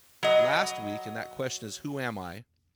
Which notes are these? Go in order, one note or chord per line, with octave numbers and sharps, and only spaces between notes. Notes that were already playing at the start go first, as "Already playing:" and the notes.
F#3 D#5